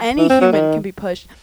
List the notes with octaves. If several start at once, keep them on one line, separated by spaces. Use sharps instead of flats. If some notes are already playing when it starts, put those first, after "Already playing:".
E3
C4
F#3
D#3